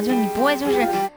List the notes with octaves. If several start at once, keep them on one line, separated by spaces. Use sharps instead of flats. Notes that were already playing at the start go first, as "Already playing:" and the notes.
Already playing: D#4 G#4
G3
C4
G3 G#4
G4
F4
G4
G3